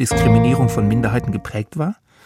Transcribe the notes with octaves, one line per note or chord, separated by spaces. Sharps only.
A1 E2 A#3 C#4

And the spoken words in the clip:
Diskriminierung von Minderheiten geprägt war?